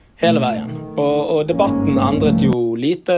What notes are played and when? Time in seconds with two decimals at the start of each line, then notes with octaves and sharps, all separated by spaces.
0.22 B2 A3
0.61 D#3
1.48 G1 G#2 G#3 A#3 C#4
2.17 C#2 F3 G3 A3 A#3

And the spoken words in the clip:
hele veien. Og, og, debatten endret jo lite.